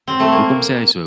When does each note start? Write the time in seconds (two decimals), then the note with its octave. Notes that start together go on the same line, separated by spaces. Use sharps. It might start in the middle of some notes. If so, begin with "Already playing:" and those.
0.07 C4
0.20 A3
0.32 A#3